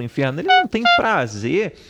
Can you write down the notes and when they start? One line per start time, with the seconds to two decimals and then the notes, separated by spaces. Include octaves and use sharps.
0.49 F#5
0.85 F5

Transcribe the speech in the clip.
o inferno, Ele não tem prazer